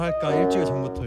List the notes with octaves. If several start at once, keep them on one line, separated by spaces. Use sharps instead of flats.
D#5
F#2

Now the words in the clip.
할까 일주일 전부터